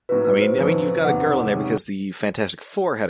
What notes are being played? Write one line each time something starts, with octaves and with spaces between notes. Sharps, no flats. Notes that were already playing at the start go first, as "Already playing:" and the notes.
A2 F#3 B3 D#4 F#4 B4
B4
C5
F2 C#3 F#3
E2 C3 D#3 F#3 B3 F#5
C3 D#3 G#3 C#4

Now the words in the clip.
I mean, I mean, you've got a girl in there because the Fantastic Four had